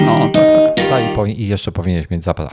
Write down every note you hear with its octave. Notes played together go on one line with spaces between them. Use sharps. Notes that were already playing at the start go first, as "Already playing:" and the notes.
Already playing: D#3 G3
D#2 D#4
D#3 G3 F4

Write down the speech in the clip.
No, tak, tak. Tak, i, po, i jeszcze powinieneś mieć zapas.